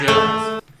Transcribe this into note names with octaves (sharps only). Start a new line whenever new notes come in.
A3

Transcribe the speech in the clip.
my Yeah. eyebrows.